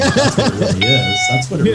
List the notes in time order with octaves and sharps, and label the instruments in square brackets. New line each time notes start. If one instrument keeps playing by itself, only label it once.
[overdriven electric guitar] F#5